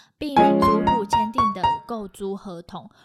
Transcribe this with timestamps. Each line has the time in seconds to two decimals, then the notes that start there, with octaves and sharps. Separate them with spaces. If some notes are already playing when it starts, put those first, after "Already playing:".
0.37 F3 G#3 C#4 G#5
0.62 C6
0.87 A#5
1.13 A#5
1.38 C#6
1.64 A#5